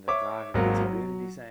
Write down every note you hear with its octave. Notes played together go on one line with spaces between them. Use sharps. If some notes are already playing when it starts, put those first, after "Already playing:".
C#5 E5 D6
G#1 F#3 A#3
F#3